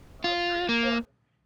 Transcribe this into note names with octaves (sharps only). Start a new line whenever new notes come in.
F4
A#3